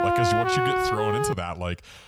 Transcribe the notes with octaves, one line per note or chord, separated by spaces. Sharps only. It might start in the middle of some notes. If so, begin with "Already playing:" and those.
Already playing: F4
F#4
G#4